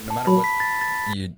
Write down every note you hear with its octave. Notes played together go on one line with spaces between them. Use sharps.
A5
F#3 B5
B6
A6
A6